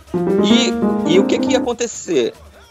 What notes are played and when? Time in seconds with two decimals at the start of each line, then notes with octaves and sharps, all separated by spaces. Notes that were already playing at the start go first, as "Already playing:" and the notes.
0.14 F3
0.27 G3
0.38 G#3
0.50 A#3
0.82 G#3
1.05 D4
1.15 C4
1.36 C4
1.47 D4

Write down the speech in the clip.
E, e o que, que ia acontecer?